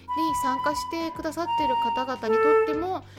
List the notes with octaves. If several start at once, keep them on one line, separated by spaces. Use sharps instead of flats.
B5
A#5
A4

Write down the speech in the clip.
に参加してくださっている方々にとっても、